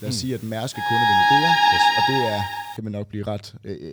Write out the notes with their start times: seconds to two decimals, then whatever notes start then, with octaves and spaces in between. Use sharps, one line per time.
0.78 G#5 A#5